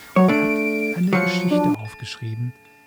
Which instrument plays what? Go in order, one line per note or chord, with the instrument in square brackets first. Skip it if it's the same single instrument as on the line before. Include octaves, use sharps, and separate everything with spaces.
[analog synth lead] F#3 [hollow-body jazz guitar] C#5
[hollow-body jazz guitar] A3 D4 [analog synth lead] D7
[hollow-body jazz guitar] F3 F#3 [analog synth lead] C#7
[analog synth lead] D4